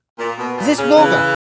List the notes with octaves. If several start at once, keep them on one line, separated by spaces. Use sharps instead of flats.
A#2
B2
A#2
C#3
C#3 E3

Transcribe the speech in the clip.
Здесь много,